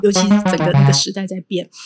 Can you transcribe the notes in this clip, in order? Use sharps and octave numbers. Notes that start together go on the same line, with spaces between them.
F#3
G#3
F#3
D#3
C#3